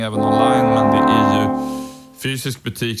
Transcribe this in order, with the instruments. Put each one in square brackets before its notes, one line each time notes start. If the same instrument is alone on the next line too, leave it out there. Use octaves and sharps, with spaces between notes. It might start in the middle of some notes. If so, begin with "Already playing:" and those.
[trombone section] D2 C4